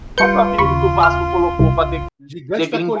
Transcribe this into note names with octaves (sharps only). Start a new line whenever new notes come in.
G3 F4 B4 G6 C#7
D#2 C#3 B5 C#6
F6
C2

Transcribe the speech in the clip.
Qual foi o apelido que o Vasco colocou para de, Gigante da degringolar?